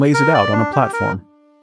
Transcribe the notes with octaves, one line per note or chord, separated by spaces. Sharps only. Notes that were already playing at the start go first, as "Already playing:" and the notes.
A#4
D5
D4
G4
A#4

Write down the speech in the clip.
lays it out on a platform.